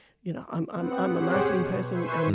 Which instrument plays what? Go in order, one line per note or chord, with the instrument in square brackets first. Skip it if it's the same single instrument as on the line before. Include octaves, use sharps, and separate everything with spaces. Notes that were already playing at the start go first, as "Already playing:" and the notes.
[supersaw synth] B3 C4 F#5
C#4 G4 G#4 C5 C#5 F#5
B2
B4 C5 E5 G#5 C6 C#6